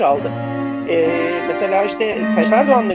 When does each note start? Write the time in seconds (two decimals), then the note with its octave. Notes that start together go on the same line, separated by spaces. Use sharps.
0.14 A#2 C#4
1.00 D4 F4 G4
2.14 G#3 A3 D#5